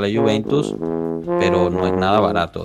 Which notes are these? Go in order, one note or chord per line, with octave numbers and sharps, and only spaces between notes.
C#3
G#1
E2
F3
F#2
G#2